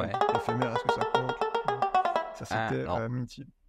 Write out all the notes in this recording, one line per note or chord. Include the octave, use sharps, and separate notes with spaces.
G4
G#4
A4
A#4
A4
A#4
B4
A#4
A4
A#4
A#4
A4
A#4
G#4
G4
F#4
F4
E4